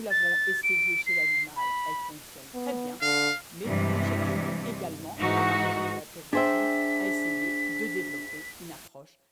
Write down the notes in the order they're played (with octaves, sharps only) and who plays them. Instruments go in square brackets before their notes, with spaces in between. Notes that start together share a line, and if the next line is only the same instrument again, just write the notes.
[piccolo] A6
D7
C7
B5
[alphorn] B3
[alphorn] D3 [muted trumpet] F5
[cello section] G2 C3 E3 G3 G#3
G#2 E3 D#4 F#4
[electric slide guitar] D4 G5 [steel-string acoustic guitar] G#4 C5 E5 [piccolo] B6